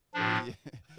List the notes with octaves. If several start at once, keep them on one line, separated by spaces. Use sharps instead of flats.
A2 F3 D4